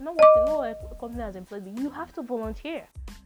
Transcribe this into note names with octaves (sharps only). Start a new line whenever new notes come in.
D#5 D6